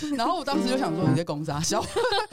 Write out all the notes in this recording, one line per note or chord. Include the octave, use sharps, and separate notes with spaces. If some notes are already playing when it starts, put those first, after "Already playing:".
G3 A#3 G4
C3 D#3